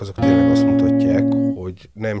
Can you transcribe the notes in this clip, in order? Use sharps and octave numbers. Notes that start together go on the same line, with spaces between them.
A#2 C#4